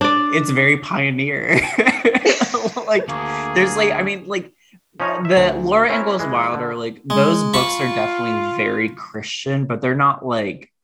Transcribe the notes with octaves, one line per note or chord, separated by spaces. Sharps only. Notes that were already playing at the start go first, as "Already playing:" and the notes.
D4 D5
D2 A#3 G#4
F3 C#4 D#4 C#5 A#5
E5
D2
C4 C#4 E4 A#4 E5
E3 G#3
D3
G#3
F4 A5 B5 C#6